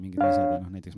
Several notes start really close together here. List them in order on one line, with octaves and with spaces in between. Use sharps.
D4 F5 C#5